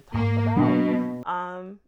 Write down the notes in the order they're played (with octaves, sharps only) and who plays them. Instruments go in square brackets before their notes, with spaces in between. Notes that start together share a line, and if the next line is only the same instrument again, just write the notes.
[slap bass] G#2 [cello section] A#3
[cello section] B2 [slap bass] F#3 D4